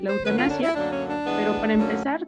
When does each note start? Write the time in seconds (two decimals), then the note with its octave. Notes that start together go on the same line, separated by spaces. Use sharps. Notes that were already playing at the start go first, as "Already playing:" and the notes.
0.09 C5
0.25 F#2 D3 F#3 A3 C#4 B4
0.38 F4
0.50 D4
0.63 E4
0.75 F#2 D3 F#3 A#3 D4
0.93 C#4
1.09 D4
1.25 G2 E3 G#3 B3
1.76 F#2 D3 F#3 A#3 C#4